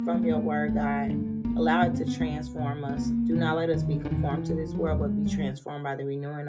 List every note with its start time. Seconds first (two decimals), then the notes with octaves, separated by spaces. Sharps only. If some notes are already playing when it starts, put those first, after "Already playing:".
Already playing: A#3
0.14 G3
0.23 G#3
0.30 G#2 A3
0.68 G#1 A3
1.07 G2 D3
1.45 G#1 A#3
1.82 G2 D3 B3
1.95 C4
2.07 B3
2.20 C#2 B3
2.59 B2
2.89 B3
2.96 C#2 A#3
3.31 D#3
3.35 B2 E3
3.74 F#1 D#3
3.92 D3
4.05 D3
4.11 E2 B2 D#3
4.30 E3
4.49 F#1 F3
4.75 F#3
4.87 E2 B2
5.00 G#3
5.25 F#1 G3